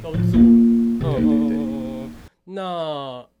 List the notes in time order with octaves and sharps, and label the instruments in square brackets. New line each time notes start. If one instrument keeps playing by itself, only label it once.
[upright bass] A2 F3
A#3 F4
C3
A#3 D#4